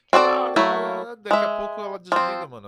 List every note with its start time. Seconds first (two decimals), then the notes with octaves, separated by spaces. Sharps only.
0.13 C4 F#4 A4 D5
0.56 F#3 A3 E4
1.31 G#3 E5
2.12 F3 C4